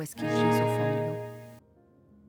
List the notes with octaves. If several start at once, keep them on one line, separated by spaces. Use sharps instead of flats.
A#2 A#3 D#4 G#4